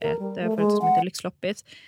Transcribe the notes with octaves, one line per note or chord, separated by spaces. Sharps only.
A#4
G3
A3
G#3
F#5